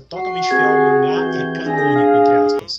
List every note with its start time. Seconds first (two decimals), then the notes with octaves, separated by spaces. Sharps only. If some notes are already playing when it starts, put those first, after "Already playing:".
0.15 F#4 C7
0.51 C4 G4 G#4 G#6
1.14 E3 G6
1.66 D4 G#4 G#5 A#6
1.96 F5